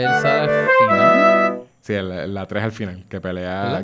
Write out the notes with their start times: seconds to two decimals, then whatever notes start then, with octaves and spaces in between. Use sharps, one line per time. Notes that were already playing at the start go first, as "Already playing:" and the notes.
0.02 G2 D3 A3 D4 F#5
0.24 E5
0.45 D5
0.66 C5
0.87 B2 G3 B3 E4 E5